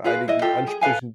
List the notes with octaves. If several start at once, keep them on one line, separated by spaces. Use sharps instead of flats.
F4 G#4 B4 F5
E4 D#5
F4 G4 A4
G#4
A4 B4 F5 G#5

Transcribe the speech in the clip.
einigen Ansprüchen,